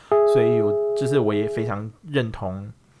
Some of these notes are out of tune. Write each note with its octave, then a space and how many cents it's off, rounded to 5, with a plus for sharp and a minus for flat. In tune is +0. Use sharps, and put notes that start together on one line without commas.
G#4 +0 E5 +0